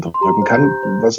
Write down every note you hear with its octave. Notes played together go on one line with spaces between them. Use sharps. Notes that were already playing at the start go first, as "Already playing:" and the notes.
C6
G4 A#5
C5
G6
G4
C5